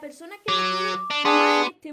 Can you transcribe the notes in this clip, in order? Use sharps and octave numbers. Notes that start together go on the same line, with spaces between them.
F#3 D6
D4
B3 D4 G#4 C6